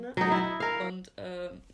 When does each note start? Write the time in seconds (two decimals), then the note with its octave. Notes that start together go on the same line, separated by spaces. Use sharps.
0.17 F#3 D#4
0.32 E4
0.60 A#4 F5